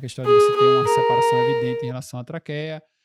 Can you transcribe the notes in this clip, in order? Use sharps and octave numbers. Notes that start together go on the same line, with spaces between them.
G#4
G#4
A#4